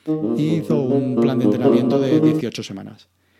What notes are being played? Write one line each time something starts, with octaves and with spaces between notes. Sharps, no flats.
D#3
G#2
A#2
G#2
A#2
C#3
A#2
G#2
C#3
A#2
C#3
D#3
D#3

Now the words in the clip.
hizo un plan de entrenamiento de 18 semanas.